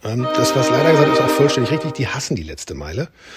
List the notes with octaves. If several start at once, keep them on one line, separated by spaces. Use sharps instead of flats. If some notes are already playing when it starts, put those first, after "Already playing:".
C4 D#4 G4 A#4 D#5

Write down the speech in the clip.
Ähm, das, was leider gesagt ist, auch vollständig richtig. Die hassen die letzte Meile.